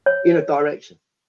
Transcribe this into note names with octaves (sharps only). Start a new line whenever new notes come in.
C#5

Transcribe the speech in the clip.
in a direction.